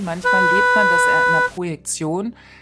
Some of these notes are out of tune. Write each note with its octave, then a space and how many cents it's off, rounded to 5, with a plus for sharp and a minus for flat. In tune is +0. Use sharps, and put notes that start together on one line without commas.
B4 +5